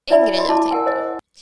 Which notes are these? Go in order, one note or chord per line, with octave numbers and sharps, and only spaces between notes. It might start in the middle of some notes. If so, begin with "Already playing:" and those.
E4 D5 E5 G#5 B5
D#5 B5 C6
E4 A5 C6 D6
A#4 F#5 G#5
C5 D#5